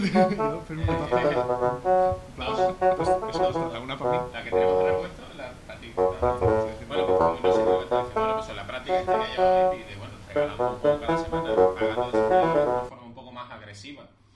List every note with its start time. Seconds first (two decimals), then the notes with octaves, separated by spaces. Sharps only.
0.15 F#3
0.39 A3
0.88 E3
1.11 B2
1.24 D3
1.35 B2
1.48 B2
1.61 B2
1.85 F#3
2.47 A3
2.58 F#3
2.81 F#3
2.99 E3
3.06 F#3
3.22 A3
3.34 E3
3.39 F#3
3.54 E3
4.04 B2
4.52 F#2
5.97 F#2
6.22 B2
6.41 F#2
6.47 A2
6.94 F#2
7.07 F#2
7.19 E2
7.44 F#2
7.54 A2
7.66 F#2
7.91 B2
8.16 A3
8.89 F#3
9.07 F#3
9.13 A3
9.37 F#3
10.35 D3
10.59 B2
10.84 D3
11.08 E3
11.32 E3
11.48 A2
11.56 F#2
11.81 A2
11.97 B2
12.13 A2
12.30 F#3
12.42 E3
12.54 D3
12.66 B2